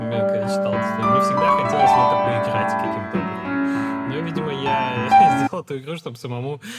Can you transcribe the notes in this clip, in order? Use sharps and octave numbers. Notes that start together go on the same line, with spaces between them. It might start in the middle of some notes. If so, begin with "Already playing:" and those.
Already playing: A2 D4
G3
G3
A2
G3 D6
D4 B5
C#6
A2 E5
F#5
G5
A5
D4 B5
A2
A2
E4
F#3
C#4
A2
E4
F#3
A2 A5
A2
G5
C#4